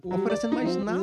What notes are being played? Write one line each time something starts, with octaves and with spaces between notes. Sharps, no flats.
F#3
D5
D#4
C4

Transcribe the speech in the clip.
oferecendo mais o, nada.